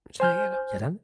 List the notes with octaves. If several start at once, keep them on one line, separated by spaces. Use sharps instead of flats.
C5 G#5 F6 G6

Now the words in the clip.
sehr gerne. Ja, dann,